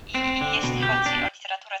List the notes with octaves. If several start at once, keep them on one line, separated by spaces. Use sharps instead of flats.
C4
D3
B2
G4
D4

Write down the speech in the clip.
i, jeśli chodzi o literaturę